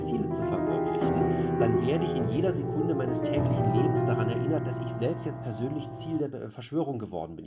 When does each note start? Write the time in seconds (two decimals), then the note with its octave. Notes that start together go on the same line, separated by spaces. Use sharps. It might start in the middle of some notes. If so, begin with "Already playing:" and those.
Already playing: E2 C3 D#3 G4
0.12 F#4
0.31 E4
0.42 F4
0.57 D#4
0.67 G#4
0.72 G4
0.86 G#4
1.01 E2 C3 D#3 G4
1.21 F#4
1.40 G4
1.60 F#4
1.74 F#4
1.80 G4
1.99 G#4
2.19 B1 A2 F3 A4
2.34 G#4
2.48 F#4
2.63 G4
2.71 A4
2.78 G#4
2.93 F4
3.07 D#4
3.22 D4
3.37 B1 A2 E3
3.57 G4
3.77 F#4
3.96 F4